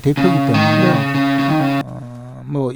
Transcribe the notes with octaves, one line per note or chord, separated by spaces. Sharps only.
C#3
D#3
C#3
C#3
C#3
D#3
C#3